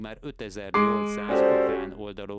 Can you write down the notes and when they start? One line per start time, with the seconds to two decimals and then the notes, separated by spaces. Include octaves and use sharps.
0.74 G#3 D6 C7
1.29 C#4 F#4 G4 A4 C5 D5